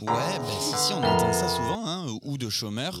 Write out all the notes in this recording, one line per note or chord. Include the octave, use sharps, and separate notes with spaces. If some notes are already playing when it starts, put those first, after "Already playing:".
E2 A2 D3 G#3 A#5
D3 B3
F2 A#4 E5 A#5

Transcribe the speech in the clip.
Ouais, ben si, si, on entend ça souvent, hein, ou de chômeurs.